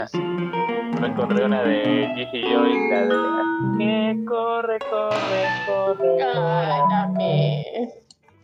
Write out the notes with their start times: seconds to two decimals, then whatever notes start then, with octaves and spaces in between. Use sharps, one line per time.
0.15 F3
0.38 F3
0.53 A#4
0.69 A#3
0.93 E2
1.05 A2
1.17 G#2
1.30 G#3
1.49 G#2
1.65 D4
1.84 B2
2.03 E5
2.43 B3 C#4 F#4 A4
2.71 G#3 A#3 G#4
2.95 G#4
3.10 E4 A#5 D#6 F#6
3.60 C3 G3
3.74 A3 A#4
4.81 C#5
5.11 B1 D#4 E4
5.44 A5
5.87 G4
6.00 E5
6.33 D#3
6.51 A5
6.71 B5
6.84 F#3
7.16 E5
7.27 D3